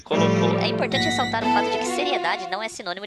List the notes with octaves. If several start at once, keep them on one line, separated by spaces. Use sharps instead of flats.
A2 F3 G3 A3
A#1 G#2 F#5 A#6 B6
B3 E4 A4
F4 F#4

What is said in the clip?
colocou: É importante ressaltar o fato de que seriedade não é sinônimo